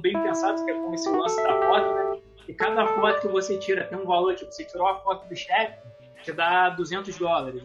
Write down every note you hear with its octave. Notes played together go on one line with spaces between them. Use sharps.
E4
G4
F#4
A4
E5
G4
G4
A4
A4
G4
D5